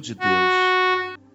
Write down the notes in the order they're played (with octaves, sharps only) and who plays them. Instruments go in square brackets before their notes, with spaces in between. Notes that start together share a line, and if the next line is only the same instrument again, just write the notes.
[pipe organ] F#4